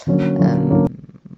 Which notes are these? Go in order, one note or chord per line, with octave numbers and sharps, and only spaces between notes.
D3 F#3 A#3 C#4
D3 F#3 A#3 C#4
D3 F#3 A#3 C#4